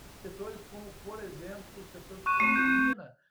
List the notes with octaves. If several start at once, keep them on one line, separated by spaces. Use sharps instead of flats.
C#6 F#6 D#7
A3 C4
G6